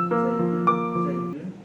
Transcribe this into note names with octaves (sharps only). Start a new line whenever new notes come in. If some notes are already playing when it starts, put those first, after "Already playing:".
Already playing: F3 E6
A#3
F3
A#3 D6
F3